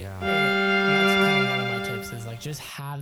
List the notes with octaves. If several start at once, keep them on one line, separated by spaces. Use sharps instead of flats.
G3 F5